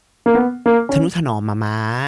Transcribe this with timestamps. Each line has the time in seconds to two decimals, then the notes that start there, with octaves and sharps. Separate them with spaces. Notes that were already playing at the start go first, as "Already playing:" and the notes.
0.26 A#3
0.34 B3
0.66 A#3
0.89 C#4